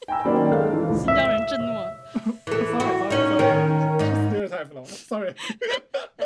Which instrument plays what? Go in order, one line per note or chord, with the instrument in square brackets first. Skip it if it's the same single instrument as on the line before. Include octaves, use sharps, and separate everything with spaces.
[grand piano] G5 G#5 A#5 B5 E6
D#3 F#3 A#3 C#4 C5 D5
G#3 A4 F5 F6
E3
C#2
[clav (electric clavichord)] E5
[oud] E3 A4
F#4
C#4 D#4
D#3 C#4 A#4
G#2 D#4